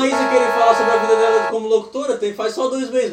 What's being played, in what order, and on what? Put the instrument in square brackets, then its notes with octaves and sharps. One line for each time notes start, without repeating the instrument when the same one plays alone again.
[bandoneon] A#4 C#5 E5 G#5 A5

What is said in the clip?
Maísa querer falar sobre a vida dela de- como locutora, tem, faz só dois meses,